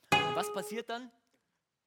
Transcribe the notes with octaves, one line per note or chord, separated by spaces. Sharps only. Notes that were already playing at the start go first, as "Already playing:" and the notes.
G#4